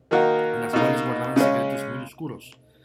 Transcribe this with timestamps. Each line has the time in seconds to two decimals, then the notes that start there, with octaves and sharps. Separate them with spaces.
0.11 D#3 A#3 D#4 F#4
0.73 B2 A#3 D#4
1.36 C#3 G#3 C#4